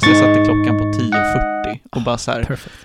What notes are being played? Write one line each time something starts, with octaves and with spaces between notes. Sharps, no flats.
G#2 G#3 D#4 C#6 A6
D#5 F#5